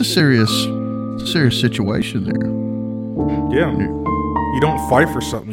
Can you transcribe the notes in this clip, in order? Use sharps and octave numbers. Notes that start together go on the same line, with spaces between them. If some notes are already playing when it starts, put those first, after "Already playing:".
Already playing: A2 A3 C4
D#6
A2 A3 C4 D6
A2 A3 C4
A2 A3 C4
D#2 D3 A3
D#2 D3 A3 C6
A#5
G5
D#2 D3 A3 G5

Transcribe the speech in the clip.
a serious, serious situation there. Yeah. Yeah. You don't fight for something